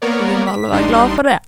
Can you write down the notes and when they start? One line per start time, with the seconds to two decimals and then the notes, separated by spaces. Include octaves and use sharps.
0.02 A#3 B3 A#4 C#5 D5
0.47 B6
0.72 A1 G3 D4 D#4 C6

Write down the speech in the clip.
Så vi må alle være glade for det.